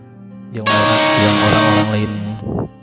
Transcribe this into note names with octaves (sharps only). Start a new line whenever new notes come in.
D#4 C#5